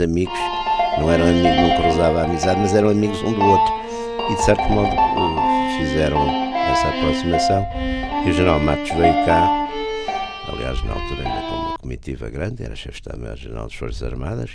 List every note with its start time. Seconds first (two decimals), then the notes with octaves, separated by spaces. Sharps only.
0.27 F4 A#5
0.40 A5
0.53 A5
0.66 A5
0.79 F5
0.92 E5
1.05 C4
1.45 F5
1.58 G5
1.71 F5
1.83 A#3 F5
2.04 F5
2.23 A#3 G5
2.43 G5
3.01 A3
3.41 A5
3.80 A#3
4.19 A#5
4.39 A5
4.58 C4 G5
4.72 G5
4.85 G5
4.98 A5
5.17 A#5
5.37 C4 A5
6.15 C4 A5
6.29 G5
6.42 G5
6.55 E4 F5
6.95 C4
7.33 F5
7.72 C4
8.03 G5
8.11 D4 A5
8.90 D4 G5
9.04 F5
9.30 A5
9.69 A4
10.08 G4 G5
10.86 F4
11.26 E4 G5